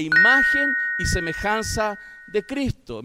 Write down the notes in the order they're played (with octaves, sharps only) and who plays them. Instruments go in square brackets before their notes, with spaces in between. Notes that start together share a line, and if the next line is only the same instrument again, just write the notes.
[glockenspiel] F#6 A#6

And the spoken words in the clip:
imagen y semejanza de Cristo.